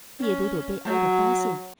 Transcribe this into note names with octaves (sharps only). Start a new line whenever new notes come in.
C#4
F#3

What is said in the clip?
叶朵朵悲哀的发现，